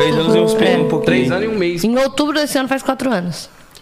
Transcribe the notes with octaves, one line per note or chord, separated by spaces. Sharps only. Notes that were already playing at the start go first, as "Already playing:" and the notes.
Already playing: B4
A3
B3
E2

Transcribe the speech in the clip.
Três anos e uns, É. um pouquinho. Três anos e um mês. Em outubro desse ano faz quatro anos.